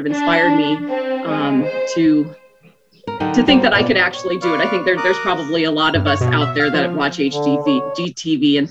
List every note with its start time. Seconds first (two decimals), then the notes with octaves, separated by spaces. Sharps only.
0.10 D4
0.89 C4
1.28 G#3
1.63 C5
3.07 A#4
3.20 D3 F#3 D#4 G4 A#4
3.47 G3 A#3 F#4 G4 C5
3.75 B2 F4 D5
4.13 C#5
4.42 B4 D5 F5 C#6 D6 F6
4.97 A#4 A#5 D6 D#6 F#6
5.83 F6
5.95 G2
6.06 C#5
6.21 B2
6.41 E5
6.60 F5
6.74 F3
7.31 D3
7.66 C#5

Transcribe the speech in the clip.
of inspired me um, to to think that I could actually do it. I think there, there's probably a lot of us out there that watch HGTV and